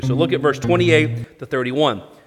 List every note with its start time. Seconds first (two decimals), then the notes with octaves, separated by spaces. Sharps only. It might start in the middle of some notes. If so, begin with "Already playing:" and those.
0.03 C3
0.64 A#2